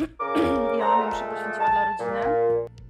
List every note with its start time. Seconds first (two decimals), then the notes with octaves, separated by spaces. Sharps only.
0.20 C#3 A#4 D6
0.80 A4 C5 D5 F#5 A#5
0.96 A#2 G#3 A3
1.60 A5
1.99 A#2